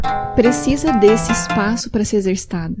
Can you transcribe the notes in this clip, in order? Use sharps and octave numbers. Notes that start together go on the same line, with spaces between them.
B2 G#3 C4
D3 D4
C4
E3 E4
F3 F4
F3 F4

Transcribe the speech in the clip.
precisa desse espaço para ser exercitada.